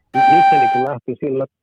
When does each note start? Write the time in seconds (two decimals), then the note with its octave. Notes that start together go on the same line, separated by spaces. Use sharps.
0.16 G5